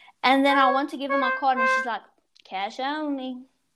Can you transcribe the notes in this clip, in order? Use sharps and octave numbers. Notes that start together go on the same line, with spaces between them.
C5
C#5
C#5
C5
C5